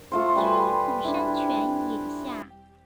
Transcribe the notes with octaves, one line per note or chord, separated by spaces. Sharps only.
A3 F4 C5
G3 B4 G#5
D4 E4